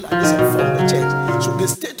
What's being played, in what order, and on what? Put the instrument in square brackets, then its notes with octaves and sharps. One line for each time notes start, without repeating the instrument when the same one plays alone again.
[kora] F3
D#3
B2
C#3
F#3
A#4
A#2